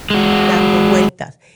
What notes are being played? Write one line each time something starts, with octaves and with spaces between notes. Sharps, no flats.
G#3 F#4